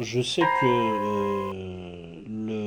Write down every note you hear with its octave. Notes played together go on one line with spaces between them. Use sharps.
C5 G#5 A#5 B5